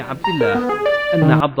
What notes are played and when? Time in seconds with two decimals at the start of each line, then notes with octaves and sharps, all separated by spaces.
0.24 A#5
0.41 A#4
0.55 B3
0.69 G#4
0.86 D5
1.22 D#3